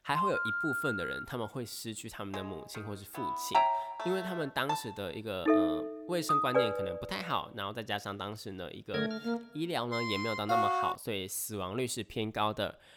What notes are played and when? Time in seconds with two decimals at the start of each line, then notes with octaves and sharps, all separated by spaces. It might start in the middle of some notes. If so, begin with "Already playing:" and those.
0.14 C6
0.33 F6
2.34 G#3
2.74 D#3
3.14 B3 E4
3.55 C#5 E5 G5 A#5
4.00 A3
4.69 A5
5.46 D#4 A4 E5
6.29 D#6
6.55 B4 D5 G#5
8.94 D3 A3 A#4 G#6
9.11 F6
9.24 A#3
9.92 C6
10.49 F#4 F5